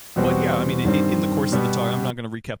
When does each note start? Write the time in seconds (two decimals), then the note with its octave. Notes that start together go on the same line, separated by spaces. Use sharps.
0.16 E2 B2 G3 C4 F#4
0.84 G2 D#3 G3 C4
1.52 B2 G3 B3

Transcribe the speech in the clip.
but yeah, I mean, in the course of the talk, I'm not going to recap